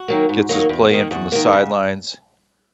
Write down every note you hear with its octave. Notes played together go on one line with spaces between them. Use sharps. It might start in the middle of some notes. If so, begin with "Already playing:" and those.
Already playing: F#4
D#3 F#3 A#3
G#2
D#3 F#3 A#3
E2
D#3 A#3
E2 F#4
D#3 A#3
C#3